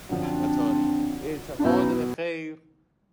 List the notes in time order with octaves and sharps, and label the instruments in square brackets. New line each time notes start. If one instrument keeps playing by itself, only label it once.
[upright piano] F#2 D3 F3 [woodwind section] C4 D4
[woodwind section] D4
[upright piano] B2 F#3 B3 E4 [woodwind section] C#4 D#4